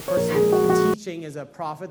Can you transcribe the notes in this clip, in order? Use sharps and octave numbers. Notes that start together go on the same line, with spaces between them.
C#5
A#1 A#4
G#4
G#3
F#4
A#1
F#4